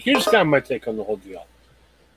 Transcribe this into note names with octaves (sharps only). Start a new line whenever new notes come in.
C5
F4
D#5